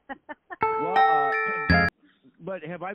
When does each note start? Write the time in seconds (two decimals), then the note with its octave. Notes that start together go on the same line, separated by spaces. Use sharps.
0.63 A4
0.96 G5 E6 A#6
1.32 A6 D7
1.70 F2 G#3 F5 G#6